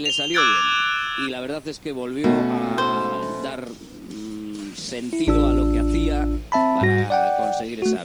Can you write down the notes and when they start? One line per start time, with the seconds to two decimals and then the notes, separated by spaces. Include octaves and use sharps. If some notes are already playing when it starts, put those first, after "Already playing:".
0.06 F7 G7
0.34 D6 E6 F#6 G#6 A6 D7
2.24 B2 A3 C#4 F#4
2.78 C5
5.13 E4
5.27 A1 D4 F4 E6
6.52 C4 E5 A5 B5
6.81 G#2 G3 F#4 A#6
7.10 D5 F#5 G5
7.82 A3 F#4